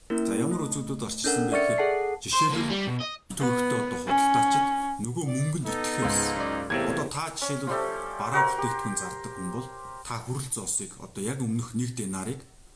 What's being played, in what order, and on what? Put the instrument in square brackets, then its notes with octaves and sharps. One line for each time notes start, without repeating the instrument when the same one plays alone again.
[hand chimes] A#3 C#4 E4 A#4
A3
C#4 D4 A4 A#4 F#5
D5 E5 C#6 F6 A6 C#7
G#4 A4 F#5 A5 C7
[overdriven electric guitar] C5
D3 A#3
G3
B2
D#5
[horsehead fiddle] B3
C#4
[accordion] D5
[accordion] B3 A4 [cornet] D#4
[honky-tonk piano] C#2 G#2
[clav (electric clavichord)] F#2 D5
[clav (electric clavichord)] E2 A2 C3 [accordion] G3 A4 [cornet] A#3 [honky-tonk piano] G#6
[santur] C#4
F3 G3 A3
F#4 A#4 C5
G4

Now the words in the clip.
За ямар үзэгдлүүд гарч ирсэн бэ гэхээр жишээлбэл төрхтөө одоо худалдаачид нөгөө мөнгөнд итгэх байсан. Одоо та жишээлбэл бараа бүтээгдэхүүн зардаг хүн бол та хүрэл зоосыг одоо яг өмнөх 1 динарыг